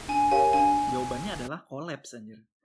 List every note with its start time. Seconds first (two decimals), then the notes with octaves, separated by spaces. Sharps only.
0.08 D4 G#5
0.31 G4 A#4 C#5 F5 G#5
0.53 D4 G#5